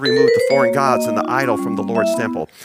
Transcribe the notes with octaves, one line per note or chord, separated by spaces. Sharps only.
A4
A#4
B4
C5
A#3 C#5
F#4
A#3 D#5
D#4
F4
C#4
G3
A#3
E4 E5
B3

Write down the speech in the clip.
removed the foreign gods and the idol from the Lord's temple.